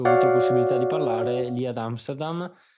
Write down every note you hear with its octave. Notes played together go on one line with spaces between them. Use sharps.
F#4 C#5 D5 F5 F#5